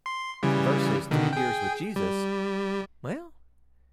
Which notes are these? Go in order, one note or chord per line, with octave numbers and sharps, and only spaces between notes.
C6
C#3 E3 G3
B2 D3 D#3
G#4 G5
G3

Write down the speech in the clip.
versus 3 years with Jesus, well,